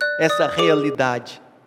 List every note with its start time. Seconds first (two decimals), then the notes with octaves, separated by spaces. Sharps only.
0.01 D5 F#6
0.29 D5 D#6
0.59 G#4 D6